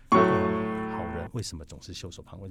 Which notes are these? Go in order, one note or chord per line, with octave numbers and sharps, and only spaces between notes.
A2 F#3 A3 C#6